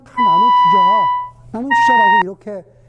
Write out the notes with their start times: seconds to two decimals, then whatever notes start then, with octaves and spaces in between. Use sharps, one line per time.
0.18 B5
1.71 A#5